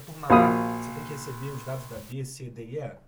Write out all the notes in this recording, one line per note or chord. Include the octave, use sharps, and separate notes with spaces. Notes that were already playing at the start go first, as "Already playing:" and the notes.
A#1 F#4 F5 B5 D#6